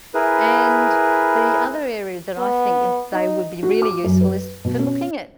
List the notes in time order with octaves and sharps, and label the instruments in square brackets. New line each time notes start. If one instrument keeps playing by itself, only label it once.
[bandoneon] E4 G#4 A#4 B4
[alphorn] B3
D#4
[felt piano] F#4
D6
F#2
B4
B2
C#4